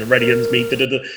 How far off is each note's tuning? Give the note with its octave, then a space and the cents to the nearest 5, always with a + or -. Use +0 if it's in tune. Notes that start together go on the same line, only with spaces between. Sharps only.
A#4 -10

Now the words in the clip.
the radians meet da, da, da.